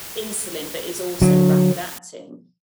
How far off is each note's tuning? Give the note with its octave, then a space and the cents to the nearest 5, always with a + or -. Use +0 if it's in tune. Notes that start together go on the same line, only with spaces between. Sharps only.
D3 +0 F#3 -20